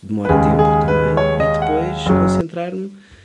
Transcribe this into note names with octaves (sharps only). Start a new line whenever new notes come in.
B4
D#2 C#3 G#3 G#4
G#4
B4
C#5
D#5
F#5
F#1 F#2 C#3 F#3